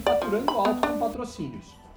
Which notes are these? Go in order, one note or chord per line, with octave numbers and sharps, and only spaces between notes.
D5
F3
B5
B3
D4